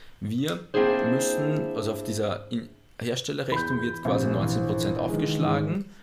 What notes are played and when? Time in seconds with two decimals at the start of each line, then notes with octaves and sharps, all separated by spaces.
0.74 A#3 C4 D4 E4 G#4 C5
3.52 E2 B5 G6
4.05 A#1 C3
4.39 E3
5.08 D#3 G#3
5.43 G#2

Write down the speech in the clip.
wir müssen, also auf dieser Herstellerrechnung wird quasi 19% aufgeschlagen